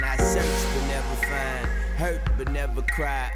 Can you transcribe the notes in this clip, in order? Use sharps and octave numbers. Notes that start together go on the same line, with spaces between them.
F#3 A#3 G4